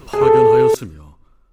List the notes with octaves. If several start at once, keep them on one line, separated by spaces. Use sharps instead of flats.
G#4
A4